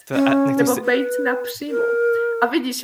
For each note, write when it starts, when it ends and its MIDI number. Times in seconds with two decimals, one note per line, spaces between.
0.14 0.70 61
0.84 1.49 71
1.69 2.45 70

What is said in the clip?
To, a Nebo si... být napřímo. A vidíš,